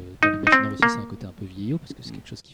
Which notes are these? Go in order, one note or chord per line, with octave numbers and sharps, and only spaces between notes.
D#4
D#4
C4
A#3